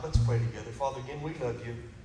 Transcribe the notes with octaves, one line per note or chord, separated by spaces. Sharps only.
A#2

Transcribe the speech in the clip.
Let's pray together. Father, again, we love you.